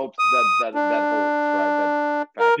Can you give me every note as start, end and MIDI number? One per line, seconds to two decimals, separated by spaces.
0.19 0.62 87
0.75 2.22 62
2.40 2.54 70